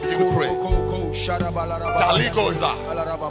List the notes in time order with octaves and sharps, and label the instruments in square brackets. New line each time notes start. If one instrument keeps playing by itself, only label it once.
[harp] F#4
F5 D6